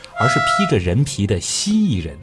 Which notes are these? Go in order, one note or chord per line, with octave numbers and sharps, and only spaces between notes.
E5 F5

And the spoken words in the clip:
而是披着人皮的蜥蜴人。